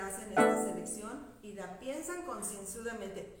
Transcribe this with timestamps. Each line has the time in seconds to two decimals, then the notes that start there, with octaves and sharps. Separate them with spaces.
0.37 A3 B3 D4 A4 E5 F#5